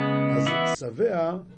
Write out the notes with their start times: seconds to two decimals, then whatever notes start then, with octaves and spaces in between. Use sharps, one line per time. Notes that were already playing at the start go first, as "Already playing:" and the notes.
Already playing: C#3 G#3 B3 F#5
0.46 E3 B3 E4 F#5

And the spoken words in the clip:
אז שבע